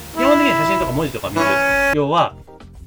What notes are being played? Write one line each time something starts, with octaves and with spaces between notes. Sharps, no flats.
E4
E3 C#4